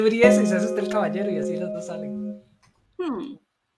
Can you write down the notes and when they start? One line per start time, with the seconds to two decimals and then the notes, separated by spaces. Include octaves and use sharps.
0.24 G#3 F#4 C5 D#5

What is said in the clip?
briese y se hace usted el caballero y así las dos salen. Hmm.